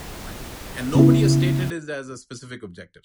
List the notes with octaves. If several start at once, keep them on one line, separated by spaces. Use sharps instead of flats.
C#3 B3 E4